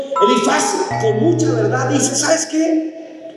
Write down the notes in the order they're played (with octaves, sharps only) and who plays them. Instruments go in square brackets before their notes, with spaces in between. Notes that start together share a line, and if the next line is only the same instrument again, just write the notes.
[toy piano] B5 E6
[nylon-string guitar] B2 [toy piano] F5 G#5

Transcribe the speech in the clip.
Elifaz con mucha verdad dice, ¿sabes qué?